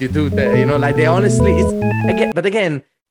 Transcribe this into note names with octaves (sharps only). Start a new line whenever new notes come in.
F#2
G#3
B4
B2 A4
B2
B2
A3
E2 B4
G#3
A2 G#5
A5
A3 G#5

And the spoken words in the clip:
you do that?" You know, like they honestly, it's again, but again,